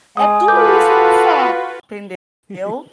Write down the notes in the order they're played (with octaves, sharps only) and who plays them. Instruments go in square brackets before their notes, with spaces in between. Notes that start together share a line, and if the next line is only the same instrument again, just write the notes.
[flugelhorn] G#3 [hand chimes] G#5 D#6
[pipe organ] F4 F#4 B4 [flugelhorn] A4 [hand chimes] D6 G6